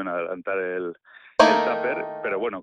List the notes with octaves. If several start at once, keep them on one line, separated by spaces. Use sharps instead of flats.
D#3 A3 A#3 D#4 E4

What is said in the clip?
en adelantar el, el tupper, pero bueno,